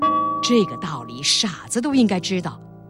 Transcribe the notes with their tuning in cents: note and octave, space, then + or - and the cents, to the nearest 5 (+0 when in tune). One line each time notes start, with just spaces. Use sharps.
D#4 +0 D#5 +20 C#6 +45